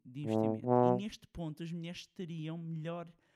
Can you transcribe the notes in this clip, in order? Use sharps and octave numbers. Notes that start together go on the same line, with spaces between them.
A2
B2